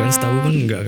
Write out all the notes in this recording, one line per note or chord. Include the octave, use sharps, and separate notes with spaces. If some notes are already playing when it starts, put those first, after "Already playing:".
Already playing: C4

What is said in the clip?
kan? Setahu kan enggak